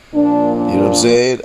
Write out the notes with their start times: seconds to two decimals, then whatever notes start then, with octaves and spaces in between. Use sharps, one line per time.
0.14 A#2 F3 A#3 D4
0.56 D4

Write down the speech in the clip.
you know what I'm saying?